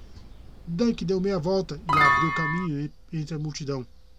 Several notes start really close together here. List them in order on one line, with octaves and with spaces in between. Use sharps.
B5 D#6 C7 A6 C#6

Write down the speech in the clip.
Dunk deu meia volta e abriu caminho entre a multidão.